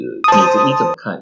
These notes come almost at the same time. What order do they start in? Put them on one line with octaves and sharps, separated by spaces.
D#6 A5 C5